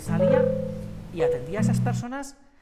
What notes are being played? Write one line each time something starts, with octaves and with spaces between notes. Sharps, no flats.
A2 E3 G#3
C#5
C5
B4
B4
B2 F#3 A3